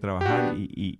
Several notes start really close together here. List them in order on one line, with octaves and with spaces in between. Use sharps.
G4 F#4 D4 B3